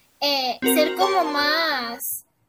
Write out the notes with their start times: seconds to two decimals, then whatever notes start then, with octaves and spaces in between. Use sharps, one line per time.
0.62 C4 F#4 A#4
1.01 C#5 A5 C6
1.37 F#6